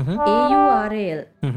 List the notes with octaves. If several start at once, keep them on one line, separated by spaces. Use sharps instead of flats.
D4
G4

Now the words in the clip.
ඒURL